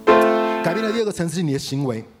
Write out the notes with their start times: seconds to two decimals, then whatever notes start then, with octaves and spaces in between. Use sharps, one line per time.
0.07 A3 C4 F4 A4 C5